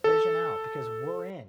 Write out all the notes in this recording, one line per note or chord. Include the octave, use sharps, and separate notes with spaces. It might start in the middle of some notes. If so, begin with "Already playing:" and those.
A4